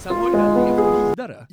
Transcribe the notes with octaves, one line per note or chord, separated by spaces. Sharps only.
F4
G#3
B3
G#4